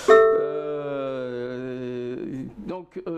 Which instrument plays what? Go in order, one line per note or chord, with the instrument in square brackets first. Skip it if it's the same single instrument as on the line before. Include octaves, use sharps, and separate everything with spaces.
[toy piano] G4 A4 E5 E6